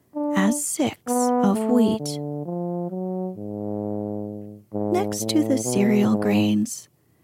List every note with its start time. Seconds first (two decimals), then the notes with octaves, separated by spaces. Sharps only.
0.16 D4
1.08 B3
1.54 A3
2.00 D3
2.45 F3
2.90 F#3
3.37 G#2
4.73 G#2
5.20 A2
5.64 B2
6.10 G#2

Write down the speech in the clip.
as six of wheat. Next to the cereal grains,